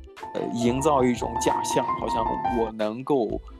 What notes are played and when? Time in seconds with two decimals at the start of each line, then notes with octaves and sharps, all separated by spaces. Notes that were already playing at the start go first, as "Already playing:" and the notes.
0.23 A5
0.42 F5
0.60 E5
0.69 A5
0.79 A#5
0.97 G5
1.22 A5
1.36 A5
1.46 A#5
1.71 A#5
1.88 C6
2.08 A#5
2.26 A5
2.44 G5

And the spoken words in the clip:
呃，营造一种假象，好像我能够，